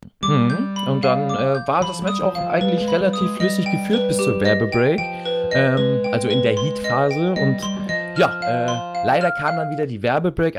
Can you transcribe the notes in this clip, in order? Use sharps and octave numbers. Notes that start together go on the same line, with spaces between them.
G3 D6
G6
B5
F5
D6
G6
F3 B5
G3
D#6
F3
F5
F3
G3 B4
G#3
B5
G3
D#6
G#3
G3 D#5
G5
B4
G4
D#5
G5
F3 G5
B4
D#5
G#3 B4
G5
B4
C6
D#5
G5
G3 D#5
G3 C6
G3
F3 D#5
F6
F5
C6
F5
F6
F5